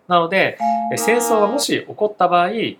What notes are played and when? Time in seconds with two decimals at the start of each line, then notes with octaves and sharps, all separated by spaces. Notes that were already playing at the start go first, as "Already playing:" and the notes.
0.60 A3 F5 G#5
0.97 A#3 D#4 G#5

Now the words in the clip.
なので、戦争がもし起こった場合、